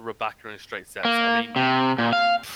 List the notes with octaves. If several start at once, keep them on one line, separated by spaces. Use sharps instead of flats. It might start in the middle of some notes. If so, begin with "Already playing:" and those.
A#3
C3
A#2
F5